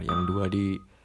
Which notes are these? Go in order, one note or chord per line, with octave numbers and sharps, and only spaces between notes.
D#6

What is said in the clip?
Yang dua di